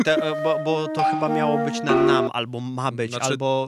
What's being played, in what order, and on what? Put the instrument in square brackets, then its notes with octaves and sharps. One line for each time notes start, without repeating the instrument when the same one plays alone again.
[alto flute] D#5
D#4
[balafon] G5
[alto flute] A#3
[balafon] B3 F4 G4 [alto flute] E5